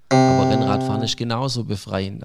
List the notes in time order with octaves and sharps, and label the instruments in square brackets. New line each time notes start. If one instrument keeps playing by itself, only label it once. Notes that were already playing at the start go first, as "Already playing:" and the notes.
[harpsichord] C3